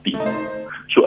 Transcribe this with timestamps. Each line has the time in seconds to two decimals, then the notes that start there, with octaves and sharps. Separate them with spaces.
0.14 A3
0.20 D#4
0.26 C5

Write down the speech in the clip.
10. So